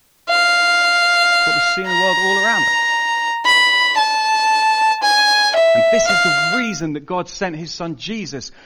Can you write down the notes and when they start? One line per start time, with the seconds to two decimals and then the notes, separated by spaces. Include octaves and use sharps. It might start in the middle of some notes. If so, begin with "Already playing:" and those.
0.29 F5
1.87 A#5
3.45 B5
3.98 A5
5.02 G#5
5.55 E5
6.07 F5